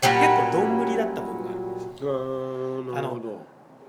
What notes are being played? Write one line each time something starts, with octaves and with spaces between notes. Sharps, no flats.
A#2 F#3 G3 C#4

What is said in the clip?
結構どんぶりだった部分があるんです。うーんなるほど。